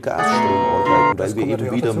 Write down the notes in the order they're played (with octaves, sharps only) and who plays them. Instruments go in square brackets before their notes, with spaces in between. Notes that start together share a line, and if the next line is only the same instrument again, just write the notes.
[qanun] A3 A4 [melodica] G#4 D5 F#5
[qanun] B2 C6 C#6 [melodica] A#5
[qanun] D3 E5 [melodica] F4 F5 A#5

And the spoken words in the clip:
Gasstrom arbeiten, weil wir eben wieder dazu.